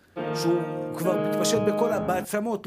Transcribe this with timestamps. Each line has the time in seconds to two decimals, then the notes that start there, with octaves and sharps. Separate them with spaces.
0.17 D#3 F3 A#3 D#4
1.04 D#3 G#3 A#3 D#4
1.91 F1 D#2 C#3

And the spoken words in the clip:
שהוא כבר מתפשט בכל, בעצמות,